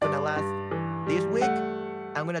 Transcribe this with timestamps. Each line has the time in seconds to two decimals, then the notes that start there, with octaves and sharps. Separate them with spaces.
0.02 G2 D5
0.36 G2
0.71 E3
1.07 G3
1.41 A3 F#5